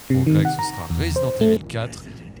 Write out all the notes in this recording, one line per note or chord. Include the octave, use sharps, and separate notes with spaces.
C3
D#3
F#5
A#5
E2
C5
A3